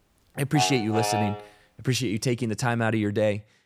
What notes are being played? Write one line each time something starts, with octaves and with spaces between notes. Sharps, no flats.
F#2
G#2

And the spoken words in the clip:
I appreciate you listening. I appreciate you taking the time out of your day